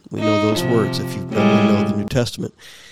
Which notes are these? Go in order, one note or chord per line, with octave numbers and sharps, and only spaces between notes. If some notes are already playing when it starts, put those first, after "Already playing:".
D#4
C3 F3
A2 G3 G#3